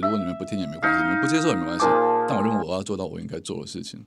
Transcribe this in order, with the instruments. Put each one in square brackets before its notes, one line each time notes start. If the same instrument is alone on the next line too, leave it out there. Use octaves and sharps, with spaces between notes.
[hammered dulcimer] E5
D#4 F5
A#2 F3 G#4 D6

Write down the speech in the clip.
如果你们不听也没关系，你们不接受也没关系，但我认为我要做到我应该做的事情。